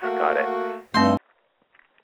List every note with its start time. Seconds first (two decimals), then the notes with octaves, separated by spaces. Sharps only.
0.03 A3 A#3 F#4
0.94 G2 A3 C4 D#4 E5 C6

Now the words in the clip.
Got it.